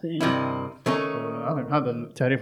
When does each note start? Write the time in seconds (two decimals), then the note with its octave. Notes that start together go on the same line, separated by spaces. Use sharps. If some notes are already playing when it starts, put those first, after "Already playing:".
0.21 G2 C3 D#3 E4
0.86 D#3 A3 C#4 D#4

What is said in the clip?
يعني. آه، عظيم. هذا التعريف